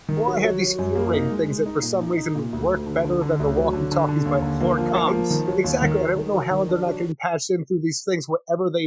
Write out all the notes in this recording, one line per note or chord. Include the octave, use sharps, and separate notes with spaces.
D#3
F#3
F#3
F#3
F#2
A#3
D#4
G#3
G#3
D#4
A#2
D#4
D#4
A#2
D2
D2
D3
D3
D3
D2
F#3
D3
D3
D3
D#2
D3
A#3
F3
A#3
F3
D#3
F#3
D#2
D#3
F#3
D#3
F#3
D#3
D4
F#3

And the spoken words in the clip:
Well, I had these earring things that for some reason work better than the walkie-talkies, but or I- I- comms. Exactly. And I don't know how they're not getting patched in through these things, wherever they